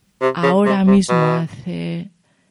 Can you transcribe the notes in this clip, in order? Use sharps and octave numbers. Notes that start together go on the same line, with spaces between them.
C3
C#3
C3
C3
B2